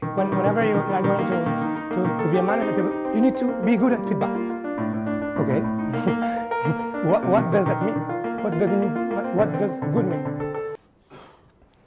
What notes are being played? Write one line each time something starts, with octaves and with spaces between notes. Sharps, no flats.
D#3
G3
D#3
D#3
D#3
D#3
G3
D#3
A#3
A#3
D#3
D#4
D#4
A#3
D#3
A4
G4
C4
D#4
G4
D#4
C4
C4
C4
A#3
A#3
A#3
G3
G3
A#3
F4
F4
D4
A2
A2
D4
D4
A2
A2
A2
D#4
A#3
A#3
F5
A#4
A#4
A#3
A#4
D4
A#3
C3
D#3
D#3
D#3
D4
D#3
F4
A#3
A#3
F4
A#3
A#3
F4
A#3
C4
D3
C4
C4
D3
D3
C4
D3
A4
A4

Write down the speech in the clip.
When, whenever you are going to, to, to be a manager, people, you need to be good at feedback. Okay. what, what does that mean? What does it mean? What, what does good mean?